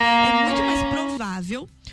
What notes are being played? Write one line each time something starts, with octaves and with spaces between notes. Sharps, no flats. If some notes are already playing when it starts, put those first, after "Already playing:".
Already playing: A#3
C#4